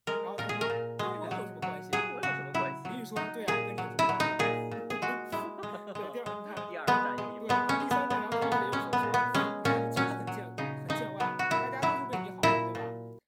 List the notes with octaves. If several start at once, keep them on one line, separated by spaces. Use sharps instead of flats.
G#3 A#4
A#2 A#4
G#4
A#4
A#2
G#3
F#3
F#3
F#3 G#4
C#3 F#4
F#3 E4
F#3
F#3 D#4
A#2 G#4
F#3
E4
F#3
D#4
A#2 G#4
A#2
G#4
G#3 F#4
G#3 E4
G#3
G#3
G#3
G#3
G#3 B3
G#3
G#3 B3
C#4
G#3
B3
G#3 B3
A#3
B2 C#4
B3
G#3 C#4
B3
A#2
B3
G#3 C#4
A#2 C#4
F#3 C#4
F#3
C#3 D#4
C#3 D#4
F#3 B3
F#4
A#2 E4
F#3 E4
F#3
A#2 E4
A#2